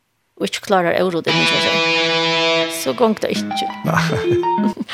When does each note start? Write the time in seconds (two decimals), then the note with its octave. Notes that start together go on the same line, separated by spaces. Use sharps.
1.29 E4 B4
3.36 G#2
3.51 G5
3.70 B5
3.87 E3
4.10 A4
4.24 F4
4.43 A#5
4.58 G#3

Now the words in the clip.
och inte klarar eurod den jag säger. Så gång det inte. Nej.